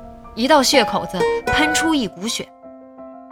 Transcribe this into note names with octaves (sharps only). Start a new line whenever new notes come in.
D5 G#5
A#4
F#2 B4 F#5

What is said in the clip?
一道血口子喷出一股血。